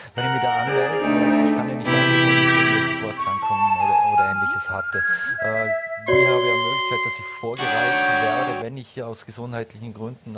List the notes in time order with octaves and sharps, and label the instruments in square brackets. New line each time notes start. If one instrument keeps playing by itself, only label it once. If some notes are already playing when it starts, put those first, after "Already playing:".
[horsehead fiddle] A#4 [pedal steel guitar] F#5
[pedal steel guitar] C4 A#4 D5 [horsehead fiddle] G#4
[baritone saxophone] D2 [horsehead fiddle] A3 D#4
[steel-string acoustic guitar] E2 C3 [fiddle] E4 [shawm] G4
[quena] C#6
A5
G#5
F6
G#6
E5
[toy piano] F#4 C#5 D5 [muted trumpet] C6
[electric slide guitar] D4 F#4 [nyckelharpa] C#5 G5